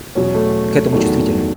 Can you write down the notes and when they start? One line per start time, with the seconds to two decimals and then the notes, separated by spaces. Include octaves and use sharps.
0.15 E2 B2 F#3 C#4
0.35 A3
0.92 E2 D#3 F#3 A3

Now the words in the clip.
к этому чувствительны.